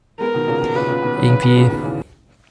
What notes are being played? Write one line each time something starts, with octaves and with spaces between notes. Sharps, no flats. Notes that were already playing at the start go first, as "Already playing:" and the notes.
G#3 B3 A#4
B2 D#3
A#2 C#3
B2
A#2 C#3 B4
A#2 C#3
B2 D#3
D#3 F#3
C#3 E3
B2
A#2 C#3
B2 D#3
C#3 E3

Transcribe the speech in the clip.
Irgendwie